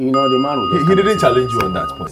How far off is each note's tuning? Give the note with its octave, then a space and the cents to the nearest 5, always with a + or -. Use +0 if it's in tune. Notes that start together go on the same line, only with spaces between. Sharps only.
D#6 -5
D#6 +0